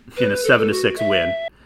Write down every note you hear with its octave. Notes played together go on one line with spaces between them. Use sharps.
B4
A4
B4
A4
F#4
E5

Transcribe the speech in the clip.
in a 7 to 6 win.